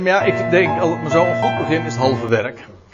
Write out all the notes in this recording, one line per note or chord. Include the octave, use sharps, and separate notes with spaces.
A#2 E5
A#2 G#5
A#2 E5
G5
A#2
A#2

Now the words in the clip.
maar ja, ik denk, als het maar zo een goed begin is het halve werk.